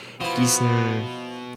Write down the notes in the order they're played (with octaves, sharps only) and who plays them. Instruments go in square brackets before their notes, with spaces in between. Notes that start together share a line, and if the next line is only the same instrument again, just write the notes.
[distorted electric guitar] B2 [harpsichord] F3 E4 [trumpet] B3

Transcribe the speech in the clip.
diesen